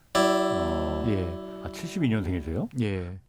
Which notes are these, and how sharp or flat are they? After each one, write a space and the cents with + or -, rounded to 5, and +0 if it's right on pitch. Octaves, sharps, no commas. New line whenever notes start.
F#3 +40 E4 +0 D5 +0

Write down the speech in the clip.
어. 예. 아, 72년생이세요? 예.